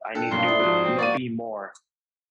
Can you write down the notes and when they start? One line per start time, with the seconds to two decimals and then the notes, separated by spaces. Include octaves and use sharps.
0.15 D4 A4 G5 F#6
0.31 B1 G2 A#3 C6
0.44 E4 C5 D5 D#6
0.59 F2 G#2 F4 F#4 D#6
0.84 C4
0.98 A#3 F#4 D5 C#6 D#7